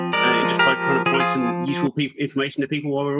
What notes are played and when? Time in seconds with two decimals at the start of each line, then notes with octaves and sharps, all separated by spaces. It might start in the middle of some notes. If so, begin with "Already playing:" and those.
Already playing: F3 C4
0.13 G#3 A#4 D5
0.45 F3
0.59 G4 A#4
0.75 F3
1.06 F3 G#4
1.14 A#4
1.20 F4 G#4
1.37 F3
1.68 F3